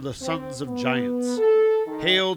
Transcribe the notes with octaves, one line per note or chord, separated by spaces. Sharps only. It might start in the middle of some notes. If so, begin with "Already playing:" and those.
C4
B3
A4
D#3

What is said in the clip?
the sons of giants. Hail